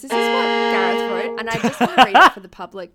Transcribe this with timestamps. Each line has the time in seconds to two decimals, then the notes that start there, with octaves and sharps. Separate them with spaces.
0.10 A#3 G#4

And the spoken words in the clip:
This is what Gareth wrote, and I just want to read it for the public